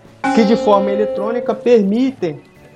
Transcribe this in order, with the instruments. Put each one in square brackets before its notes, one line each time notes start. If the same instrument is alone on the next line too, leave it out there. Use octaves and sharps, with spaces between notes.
[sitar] C4 [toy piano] C#4 G#5